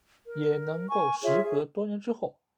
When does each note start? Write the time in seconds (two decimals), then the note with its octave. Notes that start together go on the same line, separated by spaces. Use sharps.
0.25 A#4
0.88 G#5 C#6
1.23 F4 G#4 C#5 E5
1.43 G#4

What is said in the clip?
也能够时隔多年之后